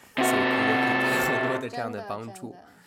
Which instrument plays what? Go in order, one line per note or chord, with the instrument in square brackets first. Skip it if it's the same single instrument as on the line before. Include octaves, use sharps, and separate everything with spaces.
[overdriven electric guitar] C3 F#4 [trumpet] A4